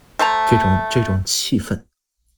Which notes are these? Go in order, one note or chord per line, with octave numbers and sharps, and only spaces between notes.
A3 C5 A5 A#5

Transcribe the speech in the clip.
这种这种气氛，